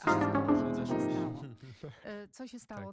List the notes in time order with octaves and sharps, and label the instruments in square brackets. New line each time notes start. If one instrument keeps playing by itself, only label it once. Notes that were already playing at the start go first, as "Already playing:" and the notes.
[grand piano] G#2 E3 G3 C4 [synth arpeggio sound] D#4 F4
[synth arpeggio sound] D4
C#4
[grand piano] E2 B2 G#3 C4 E4 [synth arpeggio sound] D4
[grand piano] C3 F3 A#3 D#4